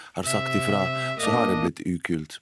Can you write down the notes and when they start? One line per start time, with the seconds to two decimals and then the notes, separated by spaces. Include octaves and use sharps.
0.25 C3 E5
1.19 A#3 D4 D#5